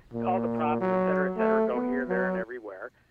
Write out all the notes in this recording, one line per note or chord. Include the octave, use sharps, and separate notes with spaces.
A#2
F#3
A3
B3
F#3